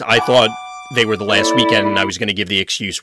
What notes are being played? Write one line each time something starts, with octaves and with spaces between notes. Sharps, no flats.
F#5 G#5 B5 D6
A#3 E4 A4 C#5 D5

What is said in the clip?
I thought they were the last weekend, and I was going to give the excuse.